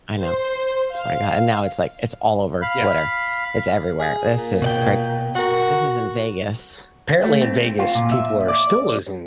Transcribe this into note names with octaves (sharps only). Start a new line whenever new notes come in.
C5
F5
F5 B5
G#4
A#2
B2 D5 G5
F#4 A#4 F#5
A3
C4
F4
A#2
E5
D5